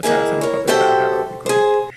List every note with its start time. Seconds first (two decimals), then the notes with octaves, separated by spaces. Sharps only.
0.03 D#3 A#3 E4 G#4
0.41 A#4 C#5
0.67 F#4 G4 A4 C5 E5 G5
1.46 G#4 C5